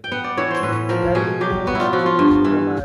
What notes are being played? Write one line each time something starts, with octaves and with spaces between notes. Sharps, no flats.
G5
B3 F#5
D5
E3 C#5
C5
A2 B4
F3 A#4
B2 G#4
F#3 G4
B3 F#4
E4 F4
F3 F#4
F4
G2
E3